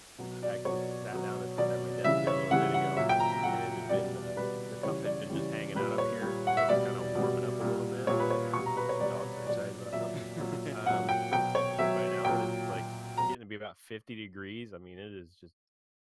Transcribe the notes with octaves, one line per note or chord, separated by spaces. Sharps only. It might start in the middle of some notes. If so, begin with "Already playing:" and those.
B2 F#3
D5
B2 F#3 C#5
B2 F#3
B2 F#3 D5
C#3 E3 G3 E5
C#5
C#3 E3 G3 F#5
F#5
A#2 F#3 E5
G5
A#5
A#5
A#2 F#3 F#5
B2 G3 D5
B2 G3 B4
C#3 E3 G3 C#5
D5
C#3 E3 G3
A#2 G3 B4
C#5
A#2 G3
F#5
E5
B2 G3 D5
B2 G3
A#2 G3
A#2 G3 C#5
B4
C#5
B2 G3 C#6
A#5
B4
C#5
B2 G3 D5
A#2 F#3 D5
A#2 F#3 E5
A#2 F#3
A#2 F#3 F#5
G5
B2 F#3 G5
C#5
B2 F#3 E5
A#2 F#3 G5
A#2 F#3
B2 F#3 A#5